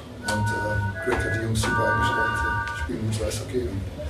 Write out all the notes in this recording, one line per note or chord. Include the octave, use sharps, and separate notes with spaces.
A#5 F#6
E5 F#6 G#6
A#5 D6 F#6 G6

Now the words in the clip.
Und äh, Greg hat die Jungs super eingestellt, spielen gutes Eishockey.